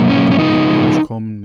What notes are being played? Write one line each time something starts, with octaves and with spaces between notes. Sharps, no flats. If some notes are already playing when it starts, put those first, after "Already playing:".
Already playing: B2 F#3 A#3
C#4
C#4
C#3 F3 G#3 B3 D#4